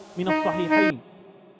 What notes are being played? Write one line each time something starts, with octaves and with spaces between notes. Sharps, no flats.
D#4
D#4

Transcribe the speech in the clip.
من الصحيحين